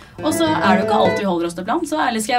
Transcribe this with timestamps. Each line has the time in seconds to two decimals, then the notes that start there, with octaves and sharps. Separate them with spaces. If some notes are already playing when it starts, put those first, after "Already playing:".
0.18 F3
0.31 E4
0.47 E3
0.64 G#3
0.82 A3
1.05 B4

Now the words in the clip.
Og så er det jo ikke alt vi holder oss til plan, så ærlig skal